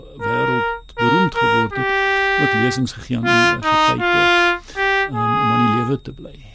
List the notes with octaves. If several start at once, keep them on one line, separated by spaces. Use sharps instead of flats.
A#4
A#4
A#4
G4
F4
D#4
F4
G4
G#4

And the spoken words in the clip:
wêreld beroemd geword het, ook lesings gegee aan universiteite um, om aan die lewe te bly.